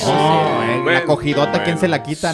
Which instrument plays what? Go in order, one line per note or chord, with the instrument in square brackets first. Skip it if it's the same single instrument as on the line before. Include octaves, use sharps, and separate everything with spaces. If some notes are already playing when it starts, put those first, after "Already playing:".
[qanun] G3 A3 A4 D6
F4 C#5
A#3 G4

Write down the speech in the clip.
O No, sea, eh, la bueno, cogidota, ¿quién se la bueno, quita?